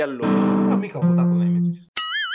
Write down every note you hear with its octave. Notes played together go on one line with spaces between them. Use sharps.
G3 B3 D#4 G4 A4
F3